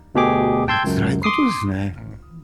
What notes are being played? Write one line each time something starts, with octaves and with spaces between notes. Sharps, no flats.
D2 B2 D3 G4 G#4 D6
G5 A5 C6 E6 G6 G#6
C#2 F#2
C6 D6 D#6 C7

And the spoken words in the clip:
なんか辛いことですね。